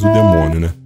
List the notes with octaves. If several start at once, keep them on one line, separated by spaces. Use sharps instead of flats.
E4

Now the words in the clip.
do demônio, né?